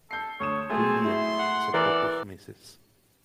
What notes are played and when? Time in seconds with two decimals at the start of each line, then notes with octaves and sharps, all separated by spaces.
0.11 A4 G6 C7
0.40 D2 C#5 D#6 E7
0.70 F#3 G#3 A3 C4 G#4 A5
1.04 E4 C6
1.39 F#5
1.74 E3 A4 A#4 D5